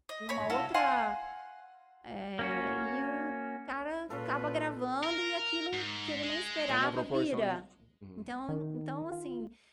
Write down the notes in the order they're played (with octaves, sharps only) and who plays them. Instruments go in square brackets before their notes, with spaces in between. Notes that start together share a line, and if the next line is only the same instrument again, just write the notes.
[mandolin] D#5
C#5 G#5 B5
E4 F#4 A4 F5
F5 F#5 G#5 C6
[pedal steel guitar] A#3 C#4 F#4
[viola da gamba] A#2 [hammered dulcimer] C#4 A4 [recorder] F4 [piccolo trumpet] B4
[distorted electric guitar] A#4
G#2
G#3
[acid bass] D#3
F4